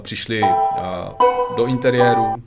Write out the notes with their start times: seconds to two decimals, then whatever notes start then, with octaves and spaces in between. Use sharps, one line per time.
0.42 A4 E5 G5 B5
1.20 B4 F#5 B5
1.98 G4 D5 G5 B5